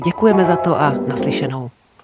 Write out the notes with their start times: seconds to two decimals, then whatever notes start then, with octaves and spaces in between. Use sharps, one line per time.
0.02 B5
0.30 F4 F#4 D#5 F#5 G#5 C#6
0.44 F#4 C5 E5 G#5
0.85 G3 A#3 B3
1.18 F3 G3 A3 A#3 C4 D4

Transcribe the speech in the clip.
Děkujeme za to a naslyšenou.